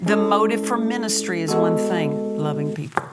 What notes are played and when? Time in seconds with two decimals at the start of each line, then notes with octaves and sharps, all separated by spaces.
0.06 G#3 C#4 E4 A4
1.48 G#3 B3 F#4 A4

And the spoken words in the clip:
The motive for ministry is one thing loving people.